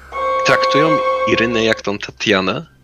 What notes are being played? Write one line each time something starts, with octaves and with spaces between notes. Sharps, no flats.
C5 C#6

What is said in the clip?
traktują Irynę jak tą Tatianę?